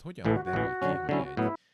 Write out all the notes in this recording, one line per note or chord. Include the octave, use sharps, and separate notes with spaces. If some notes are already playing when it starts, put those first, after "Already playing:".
A1 A2 E3 A4
F#4
F#4
A1 A2 E3
D3 F#3 C#4
D3 F#3 C#4 E4
F#4
A2 F#3 B3 E4